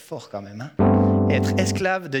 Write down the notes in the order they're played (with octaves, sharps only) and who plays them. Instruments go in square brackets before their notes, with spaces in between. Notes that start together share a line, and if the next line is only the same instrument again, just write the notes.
[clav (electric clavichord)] G2 A3 B3 C4